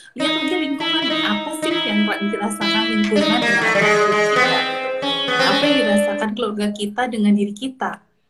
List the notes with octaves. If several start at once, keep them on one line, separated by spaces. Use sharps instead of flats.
D#4
E4
E4
D#4
D#4
E4
E4
D4
D#4
A#3
A3
G3
G#3
G#3
B3
C4
C#4
B3
C4
C#4
D4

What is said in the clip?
lihat lagi lingkungan. Apa sih yang dirasakan lingkungan dengan adanya diri kita gitu? Apa yang dirasakan keluarga kita dengan diri kita?